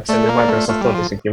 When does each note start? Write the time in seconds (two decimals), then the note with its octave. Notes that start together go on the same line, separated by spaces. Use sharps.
0.09 A3 D5
0.23 A4
0.29 A#3
0.38 D5
0.48 A3
0.53 F4
0.69 A3 F4
0.81 G3 F4
0.94 F3 A4